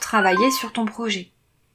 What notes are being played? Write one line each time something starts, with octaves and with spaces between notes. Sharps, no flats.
F6
F#6
A#5
G6
C6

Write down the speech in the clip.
travailler sur ton projet.